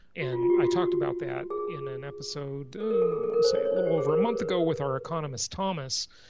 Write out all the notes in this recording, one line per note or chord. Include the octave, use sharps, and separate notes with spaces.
F#4
F4
F4
G4
F#4
F#4
G#4
A4
A#4
A4
G#4
A4
A#4
C5
C#5
C#5
C5
G4
G#4
A#4
B4
B4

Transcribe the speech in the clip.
And I talked about that in an episode, uh, I want to say a little over a month ago with our economist Thomas,